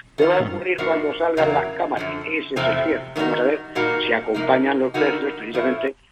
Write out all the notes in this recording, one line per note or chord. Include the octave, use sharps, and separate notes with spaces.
D#3 G3 C4 F4
A2 F3 A#3 D4 F#4
E2 C#3 F#3 A#3
F#2 D3 F3
E2 C3 F3 A3 C4
D#3 G3 B3 D#4 F#4
A#2 G3 A#3 D#4 F#4
C3 F3 A#3 D#4
D3 G3 A#3 D#4 F#4
A2 F3 A3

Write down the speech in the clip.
¿Qué va a ocurrir cuando salga de las cámaras? Ese es el cierre. Vamos a ver si acompañan los precios precisamente